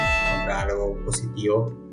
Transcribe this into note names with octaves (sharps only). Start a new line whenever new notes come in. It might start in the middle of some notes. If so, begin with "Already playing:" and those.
Already playing: E5 A5